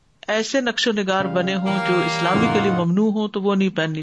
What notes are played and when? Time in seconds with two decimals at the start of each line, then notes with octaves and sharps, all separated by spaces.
1.20 C#3 G3 F5
1.66 E3 A#3 G4
2.12 G3
2.34 F2 A2 C#3 D#4 F4 F#5